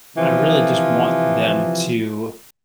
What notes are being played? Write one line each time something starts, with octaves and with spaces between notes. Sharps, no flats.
C3 E3 F3